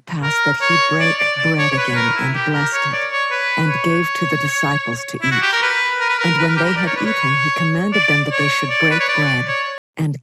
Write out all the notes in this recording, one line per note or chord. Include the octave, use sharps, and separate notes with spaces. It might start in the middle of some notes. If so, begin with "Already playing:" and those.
A#4
C#5
D5
D5
D5
C#5
C#5
B4
A#4
E4
G4
A#4
C#5
D5
C#5
B4
C#5
E4
F#4
G4
A#4
B4
A#4
B4
A#4
B4
A#4
G4
A#4
D5
C#5
B4
C#5
D5
C#5
D5
B4
C#5
D5
C#5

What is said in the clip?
pass that he brake bread again and blessed it, and gave to the disciples to eat. And when they had eaten, he commanded them that they should break bread and